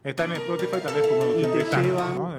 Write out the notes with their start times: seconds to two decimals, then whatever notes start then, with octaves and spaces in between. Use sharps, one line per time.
0.18 D4
0.35 A#4
0.59 G3
0.73 F5
0.88 A4
1.04 E4
1.21 D4
1.43 D#4
1.60 E4
1.72 C#3
1.84 D2
1.98 F#4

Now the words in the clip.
Está en Spotify tal vez por una Y cuestión te de estar, llevan, ¿no?